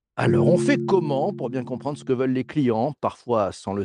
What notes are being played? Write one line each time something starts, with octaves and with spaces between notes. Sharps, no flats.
C#3 F3 A3 F4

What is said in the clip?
alors, on fait comment pour bien comprendre ce que veulent les clients, parfois sans le